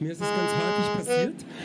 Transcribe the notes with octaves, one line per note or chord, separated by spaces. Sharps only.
G#3
B3